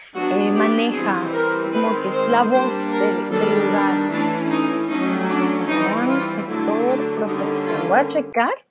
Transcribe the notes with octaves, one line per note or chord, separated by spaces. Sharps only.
F#3 B3 D4 F#4
G4
E3 G3 C4 G#4
A#4
D#3 G#3 C4 B4
C5
G3 A#3 D4 C5
A#4
D#3 G3 B3 D4 A4
E3 A3 C#4 D4
D#4
F#3 A3 C#4 D#4
D4
E3 G3 C4 D#4
F4
D3 F#3 A3 D4 E4
D4
D3 G3 A#3 C#4 D#4
F4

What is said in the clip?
eh, maneja, es como que es la voz del, del lugar. Ah, tararán, gestor, profesión. Voy a checar,